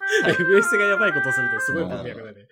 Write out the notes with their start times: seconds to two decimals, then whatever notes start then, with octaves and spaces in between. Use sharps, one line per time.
0.01 G4
0.33 C5
0.43 C5
0.53 A#4
0.64 F4
0.95 F4
1.11 G4
1.26 G4
1.58 C5